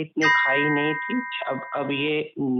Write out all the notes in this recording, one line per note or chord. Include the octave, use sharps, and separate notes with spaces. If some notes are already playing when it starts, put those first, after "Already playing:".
B5 D#6 G6 A#6 C7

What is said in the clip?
इतनी खाई नहीं थी, अब अब ये